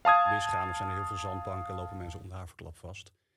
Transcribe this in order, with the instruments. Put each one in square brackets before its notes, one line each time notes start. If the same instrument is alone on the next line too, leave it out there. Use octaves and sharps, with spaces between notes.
[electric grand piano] F5 A5 D#6 G#6